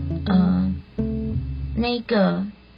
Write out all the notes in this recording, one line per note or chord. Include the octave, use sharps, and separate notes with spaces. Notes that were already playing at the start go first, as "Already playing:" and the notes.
Already playing: E2 C#3
E3
G#3
C#2 C3 A3